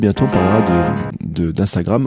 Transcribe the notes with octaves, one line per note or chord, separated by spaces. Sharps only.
G#2
F3 C4 F4 G#4
G#2
F3 C4 F4 G#4
C#2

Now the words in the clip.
bientôt, on parlera de d'Instagram.